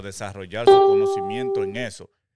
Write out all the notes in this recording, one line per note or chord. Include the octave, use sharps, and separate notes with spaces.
G4